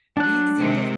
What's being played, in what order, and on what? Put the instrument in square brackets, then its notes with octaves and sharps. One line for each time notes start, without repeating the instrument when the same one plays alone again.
[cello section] F#3 [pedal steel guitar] D4 F#6
[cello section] C3 D#3 G#3